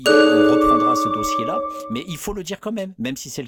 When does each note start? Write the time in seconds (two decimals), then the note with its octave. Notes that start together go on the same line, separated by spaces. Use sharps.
0.06 D#4 G#4 A4 C#5 D5 D6 F#6